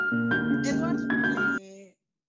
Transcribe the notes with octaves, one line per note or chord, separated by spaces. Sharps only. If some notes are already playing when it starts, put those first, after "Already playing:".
Already playing: F6
A#2
D#2 G6
C#3
D#2
C#3
D#2 G#6
G6
C#3
F6